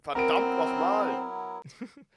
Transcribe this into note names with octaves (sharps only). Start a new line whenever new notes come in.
F#3 B3 C4 E4 A#4 A#5 D7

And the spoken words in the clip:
Verdammt nochmal!